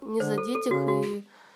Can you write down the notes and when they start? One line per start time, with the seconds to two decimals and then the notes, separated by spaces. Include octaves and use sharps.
0.20 D3 C5
0.38 A4
0.55 A4
0.71 C#3 F#4
0.88 F#4